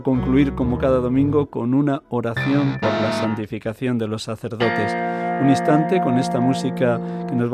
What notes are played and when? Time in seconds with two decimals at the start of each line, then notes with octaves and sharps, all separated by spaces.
0.13 C2 F#3
0.59 D#2
1.13 G#1
2.37 C2 A6 D7
2.83 G#2 D#3 A#3 F4 E5
4.62 F3 A#3 F5